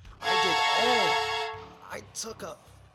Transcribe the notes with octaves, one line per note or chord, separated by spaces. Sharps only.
A4 F5 F#5 A#5 C#6 G#6